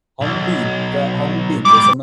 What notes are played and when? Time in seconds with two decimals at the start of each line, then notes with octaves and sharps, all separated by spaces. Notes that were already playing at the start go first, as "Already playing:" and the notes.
0.21 B1
1.65 G#2 G3 D6